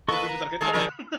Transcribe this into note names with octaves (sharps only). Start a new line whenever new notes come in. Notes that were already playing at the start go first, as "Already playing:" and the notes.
A#3 A4 B4 D#5 C#6
A#5
D#3 G#3 A#3 G#4 A4
D#3 F3 G3 A#4 D5 G5